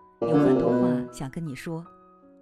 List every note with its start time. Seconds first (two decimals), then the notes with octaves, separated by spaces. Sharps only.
0.22 A#2
0.33 D3
0.44 C3
0.55 A#2
0.66 B2